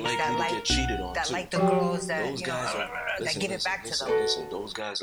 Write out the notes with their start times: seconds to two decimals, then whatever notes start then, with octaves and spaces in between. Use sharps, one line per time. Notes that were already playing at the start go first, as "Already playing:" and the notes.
0.06 A#4
0.70 B1 F#5
1.56 F3 F#3 F#4 G4 G5
4.06 F#4 A4 B4 D5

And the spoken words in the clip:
likely that to like get cheated on that too. like the girls that those you know guys are that listen, give it listen, back listen, to them. Listen, those guys